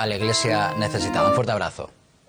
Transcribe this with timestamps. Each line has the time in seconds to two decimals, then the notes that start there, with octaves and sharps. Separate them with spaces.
0.20 E4 C6
0.48 D#3 C5
0.99 G1 F4 A#5
1.18 A1 D5